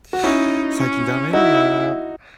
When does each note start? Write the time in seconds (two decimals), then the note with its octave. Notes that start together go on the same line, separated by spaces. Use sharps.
0.13 F#4
0.23 C#4 D#4 E4
0.78 C#4
1.33 D#4 E4 F#4